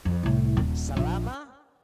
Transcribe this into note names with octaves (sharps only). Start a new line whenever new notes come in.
F2
C2 A2
D#1
A#1